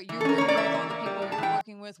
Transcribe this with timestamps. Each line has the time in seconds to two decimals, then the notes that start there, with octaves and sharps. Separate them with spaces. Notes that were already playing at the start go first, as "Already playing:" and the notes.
0.09 E3
0.21 A4
0.25 C#4 A#4
0.38 A#3 C#5
0.48 D5
0.57 E3 E5
0.74 A#3
0.90 A#3
1.06 G3
1.22 A2
1.32 A5
1.38 E3 G5